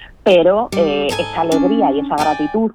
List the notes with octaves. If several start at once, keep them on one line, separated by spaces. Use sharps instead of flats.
G3
G#2 A4 B4 G#5
C#4 D4
D5 D#5 G5 G#5